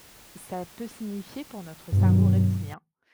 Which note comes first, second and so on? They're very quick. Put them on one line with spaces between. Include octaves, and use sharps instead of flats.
G2 B2 F#3 D#3